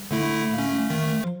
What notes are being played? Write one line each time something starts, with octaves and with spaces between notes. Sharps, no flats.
D3 A3 E4
A3 C#4
D#3 A3